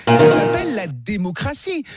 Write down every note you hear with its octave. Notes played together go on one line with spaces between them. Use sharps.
A#2
D#3
A#2